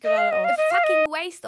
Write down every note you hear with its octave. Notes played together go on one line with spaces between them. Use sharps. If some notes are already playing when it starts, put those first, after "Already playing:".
D#5
F5
D#5
F5
D#5
F5
D#5